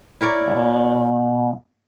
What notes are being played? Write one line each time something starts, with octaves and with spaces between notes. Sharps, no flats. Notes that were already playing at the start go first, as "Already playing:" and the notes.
E4 A#4 C#5 D5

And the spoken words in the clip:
uh,